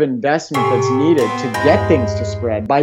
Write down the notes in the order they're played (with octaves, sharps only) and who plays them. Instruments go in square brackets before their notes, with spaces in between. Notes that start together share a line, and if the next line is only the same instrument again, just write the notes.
[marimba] A2 G#5 [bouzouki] C3
[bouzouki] B3 C4
[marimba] E2 G2 [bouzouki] G#3